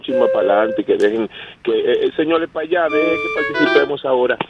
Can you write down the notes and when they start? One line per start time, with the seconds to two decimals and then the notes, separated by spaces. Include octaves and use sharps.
0.09 C5
2.89 D#4 D#5 D6
3.01 A4
3.36 C#5
3.54 E4 F#4 B4 E5
3.65 F4 G4